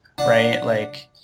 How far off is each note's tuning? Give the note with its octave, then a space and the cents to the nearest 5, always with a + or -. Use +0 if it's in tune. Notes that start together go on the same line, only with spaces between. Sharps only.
D4 +0 F#5 -10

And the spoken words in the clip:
right? Like,